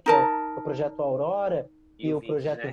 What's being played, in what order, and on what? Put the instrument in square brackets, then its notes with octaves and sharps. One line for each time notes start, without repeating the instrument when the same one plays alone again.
[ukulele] D#4 A#4 A5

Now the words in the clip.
Que é o, o projeto Aurora e, e o, projeto né?